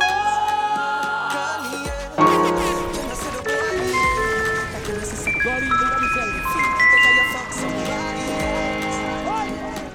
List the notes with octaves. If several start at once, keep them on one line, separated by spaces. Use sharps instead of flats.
G#5
F6
D#3 F3 G#3 C#5 C#6
A4
F#4
C6
A4
G#4
D7
G#6
E6
D#7
C6
C7
B6
F7
D#3 G#3 C4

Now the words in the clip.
Call me, yeah. Can I say the boy need it? Like can I say say Gori, big up yourself. Better you fuck somebody, yeah. Oi!